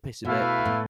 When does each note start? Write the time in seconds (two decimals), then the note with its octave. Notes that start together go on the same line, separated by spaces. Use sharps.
0.25 B2 A3 E4 B4 F5
0.65 A2